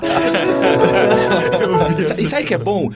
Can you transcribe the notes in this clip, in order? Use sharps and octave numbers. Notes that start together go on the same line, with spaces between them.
C#3 E4
E4
E3
E4
B2 C#4
A4
A4
A4
B4
B4
B4
A4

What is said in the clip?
E sabe que é bom?